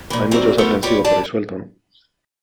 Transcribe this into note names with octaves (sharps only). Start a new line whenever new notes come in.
A#2 E3
D#3 E3 F#3 G3 C4
A3 B3 F4 A4 A#4
G3 E4 F4 G4 C#5
E3 G3 D4 D5 A5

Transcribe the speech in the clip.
hay mucho desaprensivo por ahí suelto, ¿no?